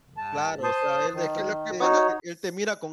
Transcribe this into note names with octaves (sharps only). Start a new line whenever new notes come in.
A5
C5 A5 C6 D#6 G6
D#3
D#4 F#4 C#5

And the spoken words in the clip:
Ah, Claro, o sea, él de que lo que frente, pasa- él te mira con